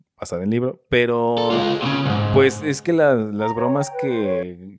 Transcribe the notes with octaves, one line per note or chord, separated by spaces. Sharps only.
A4
G#3 F4
A#2 C#3
B1 G#2
A#5
C#5
G5
B4
C5
C#5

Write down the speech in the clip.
basada en libro, pero pues es que las bromas que,